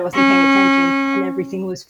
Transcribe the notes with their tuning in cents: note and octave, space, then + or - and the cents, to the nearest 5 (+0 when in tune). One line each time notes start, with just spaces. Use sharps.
C#4 -25